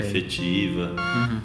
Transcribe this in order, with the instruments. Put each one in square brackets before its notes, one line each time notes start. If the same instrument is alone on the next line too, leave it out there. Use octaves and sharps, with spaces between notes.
[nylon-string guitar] F3
[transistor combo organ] F5 C#6 F6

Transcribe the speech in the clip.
efetiva Uhum.